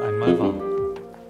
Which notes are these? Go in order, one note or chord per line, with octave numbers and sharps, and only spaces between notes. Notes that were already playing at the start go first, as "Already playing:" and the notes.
Already playing: G#4
F2
G2
G4